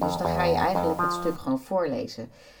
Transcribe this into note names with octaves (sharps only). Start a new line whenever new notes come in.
F2
E2
F2
F3